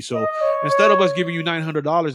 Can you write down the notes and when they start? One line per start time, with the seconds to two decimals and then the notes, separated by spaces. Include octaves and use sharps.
0.14 D#5
0.41 C#5
0.70 C#5